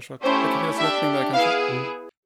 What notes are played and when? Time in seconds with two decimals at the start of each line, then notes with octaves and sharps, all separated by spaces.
0.23 A3 C#4 E4 G4 C5
0.78 D4 G4 E5
1.33 B3 E4 G#4 F5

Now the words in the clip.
Så att det kan finnas en öppning där kanske. Mm.